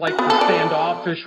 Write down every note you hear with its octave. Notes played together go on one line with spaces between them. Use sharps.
F#4
B3
A4
D5